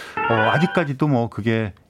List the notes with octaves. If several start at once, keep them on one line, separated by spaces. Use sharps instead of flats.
A4
A#4
C#5
B4
G5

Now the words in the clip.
어, 아직까지도 뭐 그게